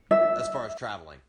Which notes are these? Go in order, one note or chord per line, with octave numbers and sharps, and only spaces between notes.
E5